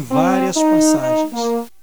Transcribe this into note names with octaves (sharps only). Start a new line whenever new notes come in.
C4
D#4
D#4
A#3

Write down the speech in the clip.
várias passagens.